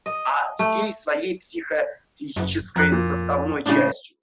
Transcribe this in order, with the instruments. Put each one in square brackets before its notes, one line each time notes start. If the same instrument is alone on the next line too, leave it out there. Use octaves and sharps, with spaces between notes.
[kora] D#5
A3
[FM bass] F#1
[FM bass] F2 [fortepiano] A#5 F#6
[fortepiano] A#2
[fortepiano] A2 C#3 [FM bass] D4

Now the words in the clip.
а всей своей психофизической составной частью.